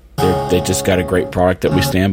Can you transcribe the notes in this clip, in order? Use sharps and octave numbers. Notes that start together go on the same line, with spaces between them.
C#2 A2 D#4 G#4 F#5 G5
D#2 C#3